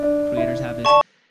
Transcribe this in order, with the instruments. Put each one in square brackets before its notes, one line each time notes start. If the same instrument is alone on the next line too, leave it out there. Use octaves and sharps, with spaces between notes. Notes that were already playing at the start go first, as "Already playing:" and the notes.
Already playing: [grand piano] D4
E4
[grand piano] D5 [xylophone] A5 C#6